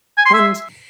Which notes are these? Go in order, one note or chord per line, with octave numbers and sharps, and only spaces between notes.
G#5
C6
E5